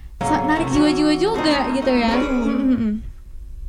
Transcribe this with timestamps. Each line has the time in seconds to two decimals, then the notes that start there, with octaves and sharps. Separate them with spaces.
0.21 G#2 D3 F#3 C#5 F5
0.55 C3 A3 A#3
0.73 E3 C#4 F#4
1.34 A2 C4 D4 D#4
1.81 A3 D#4 A#4
2.09 G#3 C#4 B4 C5 D5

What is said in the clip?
sa- narik jiwa-jiwa juga gitu ya. Betul. Mm-mm-mm.